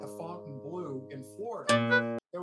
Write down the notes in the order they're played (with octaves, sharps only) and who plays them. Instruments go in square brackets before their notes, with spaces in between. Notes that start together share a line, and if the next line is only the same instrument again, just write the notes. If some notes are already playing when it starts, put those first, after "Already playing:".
Already playing: [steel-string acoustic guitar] G#2
[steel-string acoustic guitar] A#2 [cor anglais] D5
[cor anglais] B4